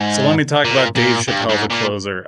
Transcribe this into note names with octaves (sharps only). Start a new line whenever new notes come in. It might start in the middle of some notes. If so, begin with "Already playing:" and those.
Already playing: G#2
A#2
A#2
G2
G#2
A#2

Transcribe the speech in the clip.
So let me talk about Dave Chappelle, the closer.